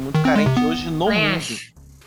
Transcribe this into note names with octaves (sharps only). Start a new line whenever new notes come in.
D#3
C4
G#3
C3
B3